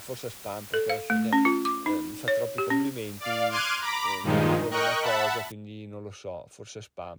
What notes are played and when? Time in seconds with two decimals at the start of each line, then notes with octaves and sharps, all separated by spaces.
0.74 A4
0.90 F5
1.10 A3
1.33 C#4
1.45 F4
1.65 D6
1.86 D#4
2.28 C#5
2.58 G4
2.70 C#4
3.20 D5 F5
3.49 C6 D6 F6 F#6 G#6 D#7
3.80 A#5 B5 D6
4.23 G2 A#2 D#3 F3 G#3 D#4
4.71 A#4 D#5 G5 C#6 F#6
5.01 E5 F#5 A5 B5